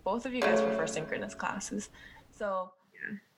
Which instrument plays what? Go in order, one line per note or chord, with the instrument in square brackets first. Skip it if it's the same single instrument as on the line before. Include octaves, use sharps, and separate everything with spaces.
[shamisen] C#3 F#3 A3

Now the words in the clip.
Both of you guys prefer synchronous classes. So yeah.